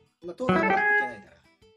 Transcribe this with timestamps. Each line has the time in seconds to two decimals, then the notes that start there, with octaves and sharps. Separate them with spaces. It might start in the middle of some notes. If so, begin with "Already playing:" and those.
0.49 F#3
0.56 E4
0.63 A4
0.70 G4
0.77 G#4